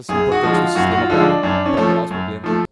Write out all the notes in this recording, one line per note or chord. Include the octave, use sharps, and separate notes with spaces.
F#2 G#4
F#4
D3 F3 G#3
F4
F#2 F#4
F#4
F4
D3 F3 G#3
D4
F#2 D4
C#4
F3 A3
F#2
F3 A3